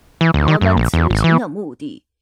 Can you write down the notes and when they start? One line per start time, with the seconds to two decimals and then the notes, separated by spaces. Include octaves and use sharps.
0.21 E3
0.34 D2
0.48 D#3
0.61 F#2
0.77 A#1
0.94 E2
1.10 G#1
1.24 E3